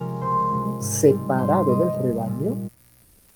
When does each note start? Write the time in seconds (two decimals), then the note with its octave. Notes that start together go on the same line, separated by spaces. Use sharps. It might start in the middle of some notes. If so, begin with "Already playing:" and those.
Already playing: C3 F3 G#3 C#4 G#4 A#4 G#5 A#5
0.21 C#2 C5 C6
0.50 C3 F3 G#3 C#4
0.80 G#2
1.10 G3 C4 D#4
1.38 G#2 C5 C6
1.68 G3 C4 D#4 D#5 D#6
1.97 C2
2.27 A#2 G3